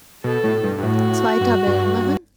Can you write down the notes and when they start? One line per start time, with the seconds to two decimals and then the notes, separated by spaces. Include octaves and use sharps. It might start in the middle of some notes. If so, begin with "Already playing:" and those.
0.24 B2 A4
0.44 A2
0.64 G2
0.78 G2
0.83 A2 F#4
1.41 G2
1.67 G2